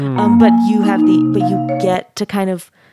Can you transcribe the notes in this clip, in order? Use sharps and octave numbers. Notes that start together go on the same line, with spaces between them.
A#3
G#5
D#4
C3
F5
C#5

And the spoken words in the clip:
um, but you have the but you get to kind of